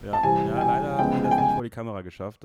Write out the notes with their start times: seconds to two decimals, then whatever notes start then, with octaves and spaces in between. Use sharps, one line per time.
0.13 A5
0.23 C3 E3 G3 C4 G#5
0.57 G5
0.61 G#5
0.99 C#3 F3 G#3 B3 G5
1.24 G#5
1.31 G5
1.38 G#5